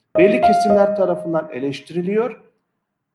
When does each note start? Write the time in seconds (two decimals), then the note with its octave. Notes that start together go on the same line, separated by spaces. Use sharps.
0.15 D#5
0.43 F5
0.70 D#5